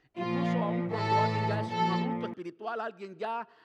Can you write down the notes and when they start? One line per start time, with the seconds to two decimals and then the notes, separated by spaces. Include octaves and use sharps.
0.17 A#2 F3 F4
0.93 A2 E3 A4
1.68 A#2 F3 A4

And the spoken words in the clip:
Incluso aun cuando alguien ya es un adulto espiritual, alguien ya